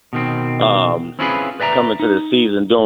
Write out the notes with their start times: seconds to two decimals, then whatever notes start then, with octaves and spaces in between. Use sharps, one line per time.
0.13 B2 D#3 C4
1.19 C4 C#4 E4 F4 G#4 B4
1.60 B4 D5 E5 G#5 A#5
2.00 D#4